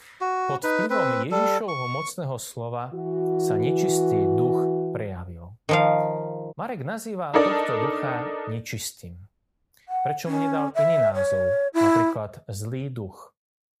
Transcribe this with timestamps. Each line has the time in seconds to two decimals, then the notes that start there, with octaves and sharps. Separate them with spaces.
0.21 F#4
0.63 D#4 B4
0.90 C4 B4
1.31 G3 A4
1.68 C#6
2.93 E3 F#4
5.69 D#3 F3 F5
7.34 D4 D#4 A4 A#4 D5
9.89 F#5
10.27 C#4
10.75 E5
11.14 C#5
11.74 E4